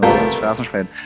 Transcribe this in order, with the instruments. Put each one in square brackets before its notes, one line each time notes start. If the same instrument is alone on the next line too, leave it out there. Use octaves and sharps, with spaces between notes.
[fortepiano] G3 A3 B3 F4 A#4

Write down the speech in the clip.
Euro ins Phrasenschwein.